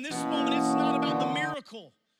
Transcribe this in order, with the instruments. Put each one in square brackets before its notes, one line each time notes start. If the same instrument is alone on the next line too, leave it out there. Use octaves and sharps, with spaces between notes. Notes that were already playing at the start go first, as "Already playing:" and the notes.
[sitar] B2 [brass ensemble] E3 A#3 C#4 F#4
[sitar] D3